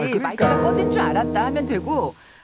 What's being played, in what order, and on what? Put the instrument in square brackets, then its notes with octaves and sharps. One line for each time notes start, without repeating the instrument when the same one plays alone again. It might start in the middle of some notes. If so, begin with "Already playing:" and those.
[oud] E2 D#3 B3